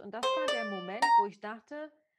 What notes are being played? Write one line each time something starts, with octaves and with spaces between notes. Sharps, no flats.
C5
D5
A#5